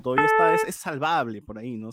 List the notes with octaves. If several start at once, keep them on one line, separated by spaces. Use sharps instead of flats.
A4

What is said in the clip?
Todavía está, es, es salvable por ahí, ¿no?